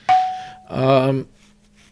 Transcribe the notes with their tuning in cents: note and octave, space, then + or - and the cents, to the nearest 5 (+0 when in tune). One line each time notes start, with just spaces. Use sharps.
F#5 +10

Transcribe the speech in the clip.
А,